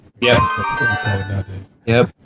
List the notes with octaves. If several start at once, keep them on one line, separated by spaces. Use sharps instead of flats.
D#4 A#5 D6
D6
A3 C6 D#6
C6 D#6
G4 A#5 D6
D4 G5 A#5
A3 F#5 A5
F#5 A5